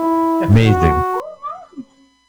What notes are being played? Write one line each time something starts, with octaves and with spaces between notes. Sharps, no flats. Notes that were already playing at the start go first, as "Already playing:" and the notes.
Already playing: E4
F#4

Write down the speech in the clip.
Amazing. Fool